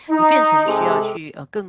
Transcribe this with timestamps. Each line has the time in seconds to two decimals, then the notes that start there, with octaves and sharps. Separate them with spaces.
0.10 D#4
0.66 C3 G#3 G4 A4